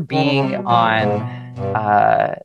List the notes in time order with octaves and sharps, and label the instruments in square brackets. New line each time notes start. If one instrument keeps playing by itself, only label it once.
[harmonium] D#3
D3
C#3
[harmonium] C3 [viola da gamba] G3
[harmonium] B2
[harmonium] A#2 [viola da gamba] F3
[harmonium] A2
[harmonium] G#2 [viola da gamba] B2
[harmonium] G2 [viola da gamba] B2